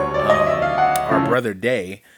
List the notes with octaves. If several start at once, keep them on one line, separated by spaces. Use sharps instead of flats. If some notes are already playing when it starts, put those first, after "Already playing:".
Already playing: D2 D3 G3 C#5
D5
D#5
E5
F5
F#5
C#3 F3 A3 C#4 E4